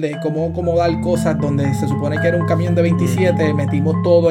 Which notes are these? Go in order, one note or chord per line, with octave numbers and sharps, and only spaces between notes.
E3
F2
C3
A3
E3
G#2
G#3
G#2
E3
G#2
F3
G#2
G#3
G#2
F3
G#2